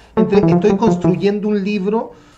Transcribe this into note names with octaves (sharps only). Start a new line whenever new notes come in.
A3
G3
E3
F3
G3
F3
E3